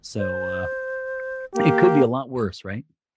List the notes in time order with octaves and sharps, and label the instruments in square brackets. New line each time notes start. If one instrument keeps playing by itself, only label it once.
[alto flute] C5
[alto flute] A#3 [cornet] G4